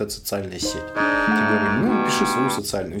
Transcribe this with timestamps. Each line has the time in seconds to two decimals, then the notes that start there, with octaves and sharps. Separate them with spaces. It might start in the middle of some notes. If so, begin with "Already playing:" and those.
0.63 D#4 C5
0.97 G#2 D4 D#5
1.28 A3 F#5
1.86 G2 B3 D#4 F#4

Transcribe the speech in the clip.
эта социальная сеть. Тебе говорили, ну, напиши свою социальную